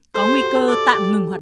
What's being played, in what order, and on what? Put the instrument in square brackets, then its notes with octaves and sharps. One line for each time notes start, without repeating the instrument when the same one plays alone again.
[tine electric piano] A4 [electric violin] C5
[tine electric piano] G4
F#4
A4
[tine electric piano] A4 [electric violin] D5
[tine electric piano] G4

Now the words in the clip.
có nguy cơ tạm ngừng hoạt